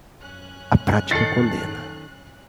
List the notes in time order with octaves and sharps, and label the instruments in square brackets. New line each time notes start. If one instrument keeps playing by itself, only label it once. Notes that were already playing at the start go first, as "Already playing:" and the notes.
[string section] F#2 C#4 F#6
[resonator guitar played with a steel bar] D#3 A4 [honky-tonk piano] A6 C7 C#7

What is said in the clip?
A prática condena.